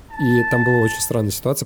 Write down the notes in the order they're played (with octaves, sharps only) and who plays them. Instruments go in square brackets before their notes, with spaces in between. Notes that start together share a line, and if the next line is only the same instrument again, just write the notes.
[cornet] A5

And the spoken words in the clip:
и там была очень странная ситуация,